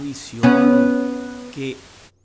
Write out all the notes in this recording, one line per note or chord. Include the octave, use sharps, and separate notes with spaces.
B3 C#4